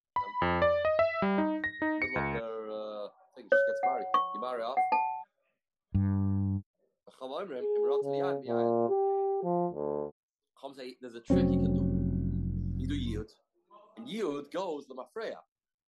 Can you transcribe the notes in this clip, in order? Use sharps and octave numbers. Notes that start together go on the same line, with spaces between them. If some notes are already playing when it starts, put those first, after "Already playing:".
B5
F2
D5
D#5
E5
G3
D#4
A#6
D#4
C#7
C#2
C#5
F#5
C#6
F#5
A5
G2
G#4
C#3
A#2
G4
F3
D2
F1 F#3 C4 C#4